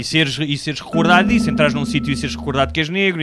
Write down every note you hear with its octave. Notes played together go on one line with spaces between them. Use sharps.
G#3 B3 E6
D#2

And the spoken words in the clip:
e seres, e seres recordado disso, entras num sítio e seres recordado que és negro,